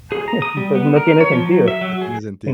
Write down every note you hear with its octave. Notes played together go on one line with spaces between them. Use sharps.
G#4
A#5
D#6
G3
B3
A#4
C#5
F3
F#3
E5
F#3
G#4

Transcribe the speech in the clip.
Entonces no tiene sentido. No tiene sentido.